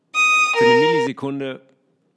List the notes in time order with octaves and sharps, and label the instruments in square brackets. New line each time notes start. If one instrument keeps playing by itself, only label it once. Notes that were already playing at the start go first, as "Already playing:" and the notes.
[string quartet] D#6
A#4